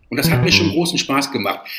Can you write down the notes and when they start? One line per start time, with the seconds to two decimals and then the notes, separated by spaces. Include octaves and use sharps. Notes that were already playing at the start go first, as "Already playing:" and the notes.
0.24 E3
0.33 B2
0.43 E3
0.52 G2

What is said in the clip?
Und das hat mir schon großen Spaß gemacht.